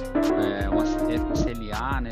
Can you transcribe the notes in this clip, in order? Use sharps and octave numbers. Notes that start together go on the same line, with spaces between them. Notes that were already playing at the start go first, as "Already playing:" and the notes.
Already playing: C4
D4 E4
E4 F#4
D#4 F4
D#4 F4
D4 E4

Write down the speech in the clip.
é, o SLA, né?